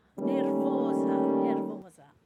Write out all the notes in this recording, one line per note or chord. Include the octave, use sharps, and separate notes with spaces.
D#3 G3 A3 A#3 C#4